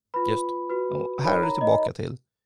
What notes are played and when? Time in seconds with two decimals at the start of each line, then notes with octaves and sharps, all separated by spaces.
0.14 F4 B4 B5
0.69 F#4 B4
1.24 D#4 A#4 C#5 B5
1.43 A#5
1.61 D#5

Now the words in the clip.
Just. Och här är det tillbaka till,